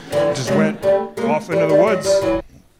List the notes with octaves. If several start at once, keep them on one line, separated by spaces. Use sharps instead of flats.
D3 E3
F#3 G#3
G3 A3
G#3 A#3
G3 A3
G3 A3
F#3 G#3
F3 G3
E3 F#3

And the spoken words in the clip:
just went off into the woods,